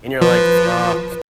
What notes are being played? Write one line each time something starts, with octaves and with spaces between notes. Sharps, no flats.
F3 B4